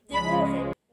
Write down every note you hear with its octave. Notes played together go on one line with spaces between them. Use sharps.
C#2 C#3 F3 G#3 B5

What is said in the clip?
llevo, eh,